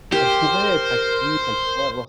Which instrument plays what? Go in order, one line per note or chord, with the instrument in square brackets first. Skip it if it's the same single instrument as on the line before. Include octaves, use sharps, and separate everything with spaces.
[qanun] G4 [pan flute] A#4 [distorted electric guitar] C5